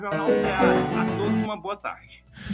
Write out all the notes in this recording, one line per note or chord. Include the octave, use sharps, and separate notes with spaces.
D#3
G#3 B3
C#2
B2 F#3 B3 D4
D3
F3 A3
A2
F3 A3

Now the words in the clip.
Jornal Ceará. A todos uma boa tarde.